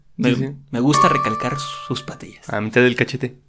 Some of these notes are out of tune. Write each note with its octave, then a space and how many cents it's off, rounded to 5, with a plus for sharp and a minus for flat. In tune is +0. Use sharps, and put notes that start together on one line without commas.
D5 +0 C#6 +0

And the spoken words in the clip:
Me, sí. Me gusta recalcar sus patillas. a mitad del cachete.